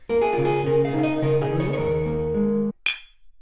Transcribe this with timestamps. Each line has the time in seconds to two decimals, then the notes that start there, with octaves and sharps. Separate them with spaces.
0.09 A#3 A#4
0.22 G#4
0.33 C#3 F4
0.45 G#4
0.66 C#3 A#4
0.85 F5
0.94 D#4
0.99 F5
1.03 D#5
1.22 C#3 A#4
1.41 G#4
1.51 D#4
1.60 C#5
1.73 C#5
1.78 D#2 A#4
2.06 A#3
2.34 G#3